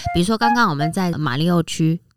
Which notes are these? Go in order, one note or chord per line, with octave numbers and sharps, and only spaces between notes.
F5
G#5
F5